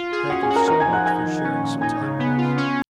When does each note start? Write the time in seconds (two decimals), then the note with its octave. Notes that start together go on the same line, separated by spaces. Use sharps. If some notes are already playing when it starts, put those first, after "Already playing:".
Already playing: F4
0.12 G#4
0.30 C#4 F#4 F#5
0.43 G#4 G#5
0.49 F#4
0.56 A#4 A#5
0.68 D#4 A#4 A#5
0.80 G#5 G#6
0.87 F3
0.93 F#5 F#6
1.06 D#4 G#5 G#6
1.25 D#3
1.44 C#4
1.62 A#2
1.81 D#4 G#5 G#6
2.01 C#3
2.19 B3
2.38 F4
2.57 C#4